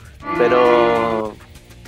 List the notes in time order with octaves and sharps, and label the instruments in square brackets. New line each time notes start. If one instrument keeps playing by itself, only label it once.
[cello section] E3 F4 [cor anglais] D4